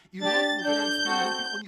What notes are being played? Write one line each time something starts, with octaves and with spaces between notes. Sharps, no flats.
D4 G4 A6
D4 A4 G6
C4 F#4 A4